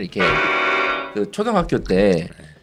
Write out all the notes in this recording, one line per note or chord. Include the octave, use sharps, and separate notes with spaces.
D#2 E3 G3 C#4 F#4